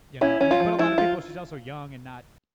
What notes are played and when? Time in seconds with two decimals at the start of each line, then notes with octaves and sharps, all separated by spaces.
0.21 C#4 E4
0.41 C#4
0.51 F4
0.60 F3
0.79 F3 E4
0.98 F3 F4